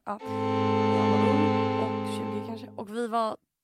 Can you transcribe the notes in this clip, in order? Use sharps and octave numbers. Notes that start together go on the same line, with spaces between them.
G#2 G#3 C4 A4